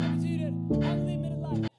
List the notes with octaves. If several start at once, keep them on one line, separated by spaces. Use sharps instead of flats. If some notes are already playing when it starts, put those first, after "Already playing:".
Already playing: A2 E3 B3
D2 D3 A3 D4
A2